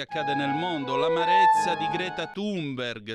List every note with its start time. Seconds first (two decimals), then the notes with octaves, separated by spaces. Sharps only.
0.10 A2 E3 B3 G#5
0.47 F#5
0.82 B4
1.18 A5
1.54 G#2 D#3 A3 G#5
1.89 F#5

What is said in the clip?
accade nel mondo. L'amarezza di Greta Thunberg